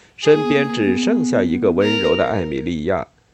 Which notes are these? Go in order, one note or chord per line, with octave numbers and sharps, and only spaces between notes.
G#4
A#3
B3
B3
A#3
B3
A#4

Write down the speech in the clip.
身边只剩下一个温柔的艾米莉亚，